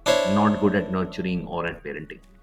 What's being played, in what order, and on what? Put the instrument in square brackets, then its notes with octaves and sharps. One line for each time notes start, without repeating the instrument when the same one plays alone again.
[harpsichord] D4 E4 C5 C#5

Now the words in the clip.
not good at nurturing or at parenting